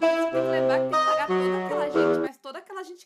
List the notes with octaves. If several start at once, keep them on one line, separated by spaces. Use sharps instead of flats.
E4
C3
D#5
F#3
D3
E2